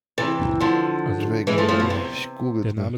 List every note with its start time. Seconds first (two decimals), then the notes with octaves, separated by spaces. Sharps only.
0.18 C3 E3
0.60 D3 F3
1.47 E3 G#3
1.58 F3 A3
1.69 F3 A3
1.80 B2
1.90 C3